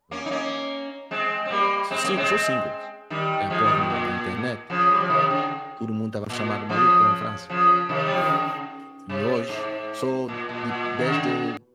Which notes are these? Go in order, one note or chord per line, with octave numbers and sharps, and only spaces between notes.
A#3 C#4
D#4
A#3 C#4
G#3 C4
C4
G3 A#3
G#3 C4
A#3 C#4
G#3 C4
D#3 G3
F3 G#3
D#3 G3
A#2
A#2
C#3 F3
G3
F3
C3 D#3
C#3
A#2
C#3 F3
C#3 F3
C3 D#3
G3
F3
D#3
C#3
C3
G#2
A#2
A#2
A#2
D#3
C#3